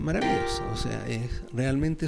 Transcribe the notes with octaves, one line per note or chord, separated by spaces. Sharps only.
F4 G4 A#4 G5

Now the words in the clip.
maravillosa, o sea, es realmente